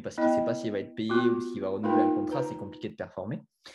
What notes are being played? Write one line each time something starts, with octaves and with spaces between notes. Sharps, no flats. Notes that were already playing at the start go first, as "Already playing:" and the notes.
B3 E4 D#5 G5
B3 F4 F#4
A#3 D#4 F4 A#4 B4 G5
B4 A#5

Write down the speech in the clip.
parce qu'il ne sait pas s'il va être payé ou s'il va renouveler un contrat, c'est compliqué de performer.